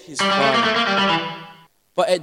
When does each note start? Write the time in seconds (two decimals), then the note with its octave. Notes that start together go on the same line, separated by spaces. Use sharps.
0.20 G3
0.31 G3
0.42 A3
0.54 A#3
0.64 A3
0.76 A#3
0.87 G3
0.98 G3
1.09 E3